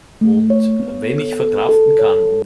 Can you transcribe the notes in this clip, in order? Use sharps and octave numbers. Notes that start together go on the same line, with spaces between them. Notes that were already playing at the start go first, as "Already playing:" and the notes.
A3
C#5
B3
A4
A4
A4
C#5